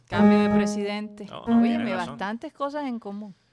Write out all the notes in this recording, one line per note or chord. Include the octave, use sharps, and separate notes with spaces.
G#3
A#3